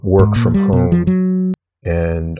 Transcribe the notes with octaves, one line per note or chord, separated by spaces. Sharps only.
G#2
A#2
G3
B2
F3
F#3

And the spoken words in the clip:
work from home, and